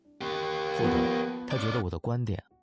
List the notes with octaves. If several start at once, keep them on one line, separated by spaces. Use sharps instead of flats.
A#3 G4
F3 B3
C#4 D5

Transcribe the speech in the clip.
或者他觉得我的观点